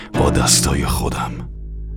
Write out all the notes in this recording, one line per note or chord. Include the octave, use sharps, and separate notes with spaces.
B2 F3 F#3 D4 E4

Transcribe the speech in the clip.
با دستای خودم